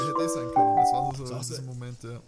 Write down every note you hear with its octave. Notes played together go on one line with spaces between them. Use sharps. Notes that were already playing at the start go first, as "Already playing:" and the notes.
Already playing: E4 B4 D5 D6
E4 B4 D5 C6
D4 G4 D5 G5
F#5